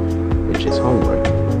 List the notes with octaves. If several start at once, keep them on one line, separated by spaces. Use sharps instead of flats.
G#4 C#5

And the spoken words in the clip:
which is homework.